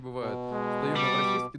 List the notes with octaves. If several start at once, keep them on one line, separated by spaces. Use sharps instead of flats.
B2
G#3
G3 D6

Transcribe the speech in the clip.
бывают. Стою в Новороссийске,